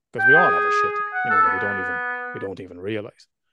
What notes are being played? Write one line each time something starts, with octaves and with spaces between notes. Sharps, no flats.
G5
G#4
F#5
A4
B3